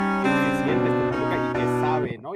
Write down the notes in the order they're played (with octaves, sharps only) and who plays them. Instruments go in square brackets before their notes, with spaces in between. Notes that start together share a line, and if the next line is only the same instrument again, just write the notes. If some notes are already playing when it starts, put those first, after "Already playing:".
Already playing: [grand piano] G3 [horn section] C#4 D#4
[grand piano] C#3 [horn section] C4 D4
[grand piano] B2 [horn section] C4 D4
[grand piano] B2 [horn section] C#4 D#4
[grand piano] B2 [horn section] D4 E4